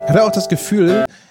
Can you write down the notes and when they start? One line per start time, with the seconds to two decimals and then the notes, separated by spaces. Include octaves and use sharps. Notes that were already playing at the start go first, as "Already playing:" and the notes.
Already playing: D3 G3 D4 E5
0.88 C3 F3 C4 E5